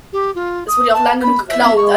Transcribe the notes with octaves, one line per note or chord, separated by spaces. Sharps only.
G4
F4
D#6
A5
B5
E5
C#6